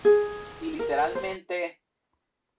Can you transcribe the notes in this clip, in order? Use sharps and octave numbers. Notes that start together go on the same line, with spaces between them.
G#4
A#4
C5